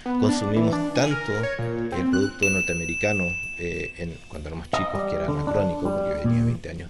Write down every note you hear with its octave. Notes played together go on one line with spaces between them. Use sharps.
B3
D4
E3
D4
G#5
A#4
C#5
A#2
C4
F#6
E7
D#5
G3
D3
D4
G3
A#2